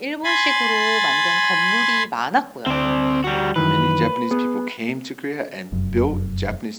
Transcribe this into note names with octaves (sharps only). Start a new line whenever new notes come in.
G#5 B5 C6 A6
D2 C4 D5
G3 F#4
F#2 D#3 E3 B4
B3 G#4
F1 F#2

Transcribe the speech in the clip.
일본식으로 만든 건물이 많았고요. Many Japanese people came to Korea and built Japanese